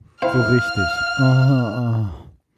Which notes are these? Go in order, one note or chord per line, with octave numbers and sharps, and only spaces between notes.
C4 E4 C5 F5 F6